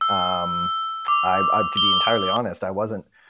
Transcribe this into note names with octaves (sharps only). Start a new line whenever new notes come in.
E6
D6
G7